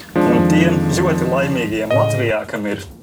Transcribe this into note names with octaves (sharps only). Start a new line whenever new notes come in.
F2 D#3 F3 G#3 D4
A2 C#3 D#5